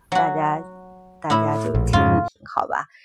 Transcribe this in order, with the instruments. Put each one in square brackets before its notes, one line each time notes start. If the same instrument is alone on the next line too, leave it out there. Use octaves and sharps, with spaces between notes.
[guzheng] F#3 F#4
A2 E4
[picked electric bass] A#1
[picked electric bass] F2 G#2 C#3 [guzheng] F4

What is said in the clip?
大家，大家就听一听，好吧？